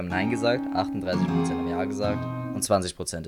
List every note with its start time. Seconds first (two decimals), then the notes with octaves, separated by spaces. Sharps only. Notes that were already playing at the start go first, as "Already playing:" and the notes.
0.10 C#4 D#4 G5
1.12 C#3 E3 F#3 A#3 C#4
1.28 C4 F4 F#4 G#4 A#4
2.01 B2 C4 D#4